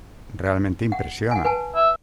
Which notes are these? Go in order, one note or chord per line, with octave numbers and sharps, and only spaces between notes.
F#5
F#5 G#5
B4 G#5 A5
E5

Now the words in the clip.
realmente impresiona,